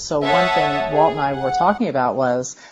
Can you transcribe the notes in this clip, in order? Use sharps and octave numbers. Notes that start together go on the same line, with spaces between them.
C#5 E5 F#5 A5 D#6
G#4
F#5